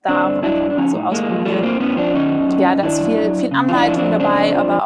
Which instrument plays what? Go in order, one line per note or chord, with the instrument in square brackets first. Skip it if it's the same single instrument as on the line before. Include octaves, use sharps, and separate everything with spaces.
[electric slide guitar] D3 C4 D4
G2
F#3 D4 E4
G2
D4
F3 C#4 D#4
A2
A2 G#3 A#3
F3
F3 G3 A3
A2 A#3 C4
A2 B3 C#4
F3 C4 D4
D#3 C#4 D#4
F#2
F#3
F#2
D#3 D4 E4
F#2
F#3
F#2
C#3
F2 F4
D4 E4
F3
C4 D4
F2
C#3 C4 D4
F2
F3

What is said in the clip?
da auch einfach mal so ausprobieren. Ja, da ist viel, viel Anleitung dabei, aber